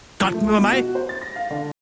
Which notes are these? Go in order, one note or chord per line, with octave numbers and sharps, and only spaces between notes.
F3
A3
B2
F#4
C5
A6
A#6
F5
D3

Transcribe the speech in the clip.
Godt med mig.